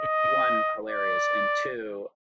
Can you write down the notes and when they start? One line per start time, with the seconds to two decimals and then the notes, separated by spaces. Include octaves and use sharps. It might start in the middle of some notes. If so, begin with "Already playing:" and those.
Already playing: D#5
0.87 D5